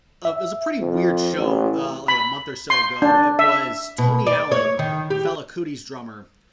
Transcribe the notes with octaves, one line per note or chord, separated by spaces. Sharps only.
E5
F2
A1
B5
C6
D4
E5
B2
D5
C#5
D#3
G4